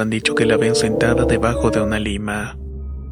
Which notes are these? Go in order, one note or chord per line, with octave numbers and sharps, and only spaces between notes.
A#3 D4 A4
D#3 E3 A#3 C4 D4 A#4
D#4 C#5